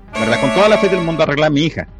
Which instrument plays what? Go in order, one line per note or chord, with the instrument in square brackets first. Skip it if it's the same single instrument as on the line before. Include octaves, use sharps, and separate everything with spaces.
[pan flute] A3 [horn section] C#4 D4 [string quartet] C#5 [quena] E5